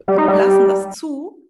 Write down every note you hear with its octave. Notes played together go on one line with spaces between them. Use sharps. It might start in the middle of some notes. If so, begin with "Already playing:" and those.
G3
D#4
G3